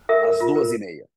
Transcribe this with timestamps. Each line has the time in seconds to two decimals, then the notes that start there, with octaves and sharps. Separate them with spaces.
0.09 A#4 E5
0.25 A#4
0.40 F4
0.56 A#4